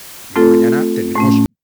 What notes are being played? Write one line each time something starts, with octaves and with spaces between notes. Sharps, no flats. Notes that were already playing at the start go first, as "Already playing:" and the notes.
A3 C4 F4 A4
A2 A3 C#4